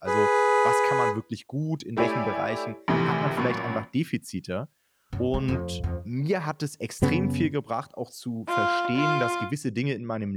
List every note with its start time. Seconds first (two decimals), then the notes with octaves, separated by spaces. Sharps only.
0.06 G#4 B4
1.97 A3 E4 G4 C#5 D5 G#5
2.88 A#1 A2 C3 D#3 E3
3.37 A1 A#2 F#3 C#6
5.13 F#2
5.34 G#3
5.48 F2
5.84 F2
7.02 F#2 C#3 B3 C#4
8.49 F4
8.97 F4